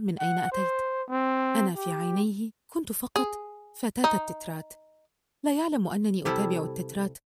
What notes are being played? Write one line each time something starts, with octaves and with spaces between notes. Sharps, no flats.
F#5
C5
C4
G4
G#4
D#4
C3 G3 E4 A4